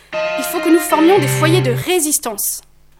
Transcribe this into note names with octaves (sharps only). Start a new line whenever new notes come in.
F4 D#5 A5
D#4 F4 A#6
G3 A4 C5
C3